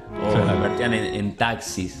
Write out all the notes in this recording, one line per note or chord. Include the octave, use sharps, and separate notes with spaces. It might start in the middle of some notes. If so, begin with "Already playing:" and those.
F3 G#3 E4 F4
F#4 A#6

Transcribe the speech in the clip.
O Claro. invertían en, en taxis.